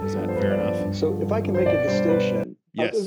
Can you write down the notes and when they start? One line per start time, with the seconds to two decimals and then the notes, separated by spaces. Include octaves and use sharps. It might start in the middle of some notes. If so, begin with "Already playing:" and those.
Already playing: G2 A4
0.15 F3 B3 D4
0.28 C5
0.36 G2 B4
0.50 D5
0.58 F3 B3 D4
0.80 G2
1.01 D3 F3
1.23 G2
1.44 D3 F3
1.54 C5
1.66 B2 D5
1.87 G3 D4 C5
2.09 B2 B4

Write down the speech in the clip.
Is that fair enough? So, if I can make a distinction, uh, Yes.